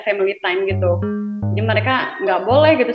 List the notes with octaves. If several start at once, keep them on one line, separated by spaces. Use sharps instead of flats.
G2
G#3
G#2
A#6
D#5
G#2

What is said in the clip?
family time gitu. Jadi mereka nggak boleh gitu.